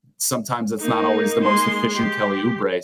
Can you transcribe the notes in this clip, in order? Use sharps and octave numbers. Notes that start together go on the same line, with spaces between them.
A#3 D#4
G#3 C6
G4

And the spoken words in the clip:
sometimes it's not always the most efficient Kelly Oubre.